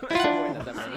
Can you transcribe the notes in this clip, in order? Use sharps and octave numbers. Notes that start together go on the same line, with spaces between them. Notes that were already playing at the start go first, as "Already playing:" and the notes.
D4 E4 F4 F#5